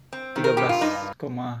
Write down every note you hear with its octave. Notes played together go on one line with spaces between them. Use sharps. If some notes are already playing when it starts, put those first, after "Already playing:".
C4
D#3
A#4
G2 G4
F4
G2 D#4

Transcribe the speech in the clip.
13,3